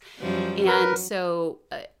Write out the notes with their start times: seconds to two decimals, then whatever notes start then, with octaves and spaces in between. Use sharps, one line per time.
0.19 F#2 F3 G3
0.67 F#3 A#4 B4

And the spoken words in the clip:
And so, uh,